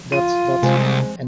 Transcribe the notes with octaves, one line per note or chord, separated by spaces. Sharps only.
F4 D#7
C2 G#3 C4 G#4